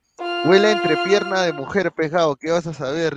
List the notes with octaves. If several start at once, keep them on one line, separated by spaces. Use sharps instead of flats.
F4 F6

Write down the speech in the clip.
Huele entre pierna de mujer pegado, ¿qué vas a saber?